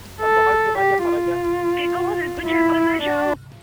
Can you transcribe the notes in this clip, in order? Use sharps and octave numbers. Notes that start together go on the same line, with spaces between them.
A4
G4
F4
E4
D4